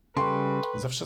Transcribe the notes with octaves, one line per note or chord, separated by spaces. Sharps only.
C#3 G3 A4 B4 G5 C6 C#6